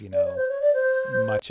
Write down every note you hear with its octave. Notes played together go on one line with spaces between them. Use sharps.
D5
C#5
C5
C#5
D5
C5